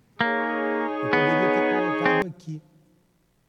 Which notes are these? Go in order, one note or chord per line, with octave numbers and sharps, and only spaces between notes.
A#3 D#4 G#4 C#5
B3
C4